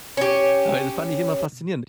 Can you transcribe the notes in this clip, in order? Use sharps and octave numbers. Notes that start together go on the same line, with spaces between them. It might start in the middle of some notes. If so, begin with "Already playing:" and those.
C#4 G4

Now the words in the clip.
Aber das fand ich immer faszinierend.